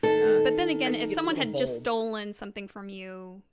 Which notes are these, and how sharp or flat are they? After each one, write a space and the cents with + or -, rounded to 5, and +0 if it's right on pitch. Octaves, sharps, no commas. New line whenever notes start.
D#3 +5 A4 +0